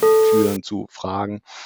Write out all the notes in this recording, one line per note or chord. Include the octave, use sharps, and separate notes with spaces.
A4